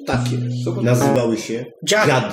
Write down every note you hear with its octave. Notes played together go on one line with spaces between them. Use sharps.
B2
C#3